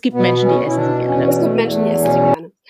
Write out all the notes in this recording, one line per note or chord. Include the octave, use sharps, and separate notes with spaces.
B2 B3
C#4
B2
E4
D4
E2 C#4
A3
E2
A3
B2 C#4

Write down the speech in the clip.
gibt Menschen, die essen sie gerne. Es gibt Menschen, die essen sie gerne.